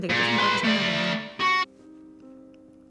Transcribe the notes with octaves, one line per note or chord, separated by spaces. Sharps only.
A#2
B4 C6
A3 D5
F#4